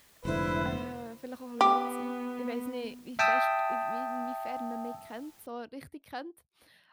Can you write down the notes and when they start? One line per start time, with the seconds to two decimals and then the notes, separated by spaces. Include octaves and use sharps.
0.25 F1 G#2 D3 E4 B4 C5
1.61 B3 G4
3.19 E5 G5 A5 D#6 E6